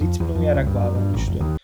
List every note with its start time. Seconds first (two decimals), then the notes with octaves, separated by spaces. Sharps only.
0.01 F2
0.20 E2
0.35 F2
0.54 C#2
0.67 G2
0.81 F#2
0.95 G2
1.14 A1
1.26 F1
1.40 D#2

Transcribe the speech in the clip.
ritmine uyarak var olmuştu.